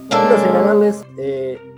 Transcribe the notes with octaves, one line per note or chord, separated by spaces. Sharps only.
G#3 A#3 C#4 D4 A4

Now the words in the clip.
quiero señalarles eh,